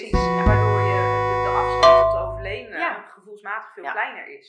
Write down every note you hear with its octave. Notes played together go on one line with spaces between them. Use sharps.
F3 F#4 B4
G#1
E5 C6 D6